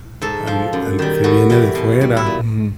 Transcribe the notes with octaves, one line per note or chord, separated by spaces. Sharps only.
G#2 A4
F3
F#2
D#3 G3
A2 F#4
E3 G3
B2
G3
E4
A#2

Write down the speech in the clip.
al, al que viene de fuera,